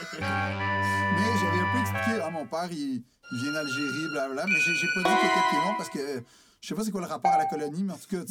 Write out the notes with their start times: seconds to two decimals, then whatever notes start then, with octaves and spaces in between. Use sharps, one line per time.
0.21 G2 C#4 G5
0.60 D5 B5
1.94 C#5 E5 G5
3.28 F6
4.47 F#6 D7 D#7
5.05 E4 F#4 B5 C6
7.25 G5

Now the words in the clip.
mais j'avais un peu expliqué, ah, mon père, il, il vient d'Algérie, blablabla, mais j'ai pas dit qu'il était pied parce que je sais pas c'est quoi le rapport à la colonie, mais en tout cas, tu